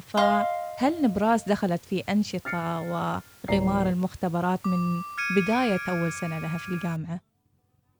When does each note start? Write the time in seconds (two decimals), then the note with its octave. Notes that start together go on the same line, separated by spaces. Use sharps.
0.17 D#5 F5 C6 F6
2.45 F6 A6 C7 C#7
3.48 D1 C#5 D5 A#5 C7
4.64 D6
5.18 F6 G#6 C#7 D#7
5.53 D7